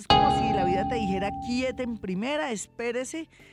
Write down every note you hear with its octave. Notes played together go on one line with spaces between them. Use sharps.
E1 C#2 E3 G#4 G5